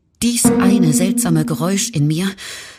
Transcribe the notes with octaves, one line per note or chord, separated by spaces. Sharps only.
A#3 B3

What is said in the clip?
dies eine seltsame Geräusch in mir